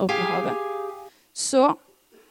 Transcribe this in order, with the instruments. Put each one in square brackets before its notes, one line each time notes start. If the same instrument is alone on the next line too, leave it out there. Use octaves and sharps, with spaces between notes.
[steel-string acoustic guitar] G4 G#4 F5 G#5